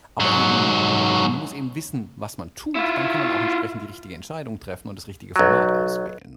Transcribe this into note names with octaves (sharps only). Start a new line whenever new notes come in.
G#2 F#3
E4 F4
B1 F#3